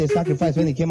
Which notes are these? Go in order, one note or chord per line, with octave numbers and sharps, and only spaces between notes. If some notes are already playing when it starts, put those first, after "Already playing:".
G#4
F#4
E4
D#4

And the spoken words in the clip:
a sacrifice when he came